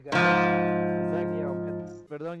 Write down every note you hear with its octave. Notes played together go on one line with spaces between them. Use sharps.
G#2 F3